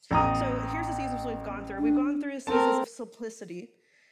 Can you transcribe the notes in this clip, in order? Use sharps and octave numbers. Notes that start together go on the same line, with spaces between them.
A1 B3 A#5 D#6
D4
C4 A4 A#4 A5